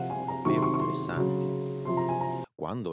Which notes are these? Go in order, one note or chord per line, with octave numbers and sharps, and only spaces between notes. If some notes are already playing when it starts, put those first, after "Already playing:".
Already playing: C3 F3 F5 F#5
G#5
A#5
C3 D#3 F#3 C#6
C6
C#6
C#6
C6
C#3 F#3
C3 F3 C6
A#5
G#5
A#5